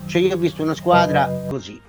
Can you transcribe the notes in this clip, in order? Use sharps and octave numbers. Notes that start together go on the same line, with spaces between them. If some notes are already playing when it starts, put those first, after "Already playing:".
Already playing: F#2 D#3 F#3
F#2 C#3 F#3 B4 D#5